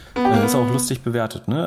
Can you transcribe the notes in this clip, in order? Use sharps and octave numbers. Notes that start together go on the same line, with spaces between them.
B3
G4
A#3
B3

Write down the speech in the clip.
Äh, ist auch lustig bewertet, ne?